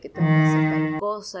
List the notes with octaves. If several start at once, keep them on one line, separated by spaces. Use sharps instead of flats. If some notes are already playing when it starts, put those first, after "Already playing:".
D#3